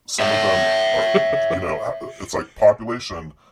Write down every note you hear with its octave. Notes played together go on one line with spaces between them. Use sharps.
C#5 E5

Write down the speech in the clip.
Some of them are, you know, it's like population